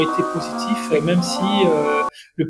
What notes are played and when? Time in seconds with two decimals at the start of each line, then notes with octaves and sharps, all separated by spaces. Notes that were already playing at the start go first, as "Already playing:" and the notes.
Already playing: C4 F#4
0.08 D#4
0.36 A#3
0.52 A#3
1.17 C4
1.26 A#3
1.35 D4
1.41 C4
1.85 F#4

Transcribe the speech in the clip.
été positifs, même si le